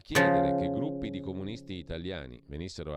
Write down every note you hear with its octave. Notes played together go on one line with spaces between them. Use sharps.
C#3 F3